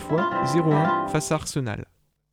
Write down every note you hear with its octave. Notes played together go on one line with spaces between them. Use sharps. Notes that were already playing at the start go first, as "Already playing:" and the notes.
Already playing: G2 C4
E4
F4
G2 E3 G3 C4 F4
G2 E3 G3 C4 E4 G4
F4